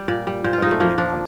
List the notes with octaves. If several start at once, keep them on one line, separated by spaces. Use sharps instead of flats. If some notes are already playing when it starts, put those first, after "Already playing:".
Already playing: G3
A#2 D5
G3
A#2 C5
F4
A#2 D#4
A3
F3 A#3
F3 D4